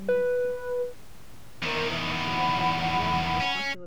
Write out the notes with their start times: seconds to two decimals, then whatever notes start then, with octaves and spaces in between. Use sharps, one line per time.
0.09 B4
1.63 E2 D#3 A#4 C5
1.99 F#5 B5
3.40 C#4